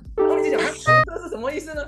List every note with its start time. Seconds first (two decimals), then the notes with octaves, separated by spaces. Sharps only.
0.18 D#4 G4 A4
0.87 B2 D#5